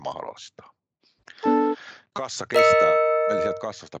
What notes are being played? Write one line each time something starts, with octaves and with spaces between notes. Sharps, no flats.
B3 D4 A4 A5
A#4 D#5 E6 C#7